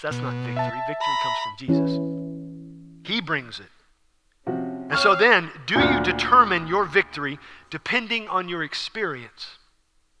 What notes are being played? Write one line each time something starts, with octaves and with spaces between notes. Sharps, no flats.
B2
E5 A5
A#5 B5
E3 C#4 E4
C3 F3 C#4 F#4
C#5 F5 G5 C#6 F6
D2 A#2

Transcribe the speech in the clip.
That's not victory. Victory comes from Jesus. He brings it. And so then, do you determine your victory depending on your experience?